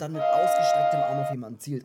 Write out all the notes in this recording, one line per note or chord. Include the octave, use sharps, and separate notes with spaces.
D#5 F5